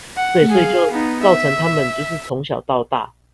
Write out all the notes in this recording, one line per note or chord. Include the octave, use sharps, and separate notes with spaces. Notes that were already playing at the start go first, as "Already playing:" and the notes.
F#5
G#4 F5
B3 D#4
E5